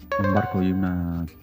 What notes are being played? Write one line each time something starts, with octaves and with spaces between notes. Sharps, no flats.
C#5
C5
F#5